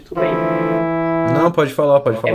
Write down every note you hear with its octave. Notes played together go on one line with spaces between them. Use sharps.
D3 E3 F3 A3 E4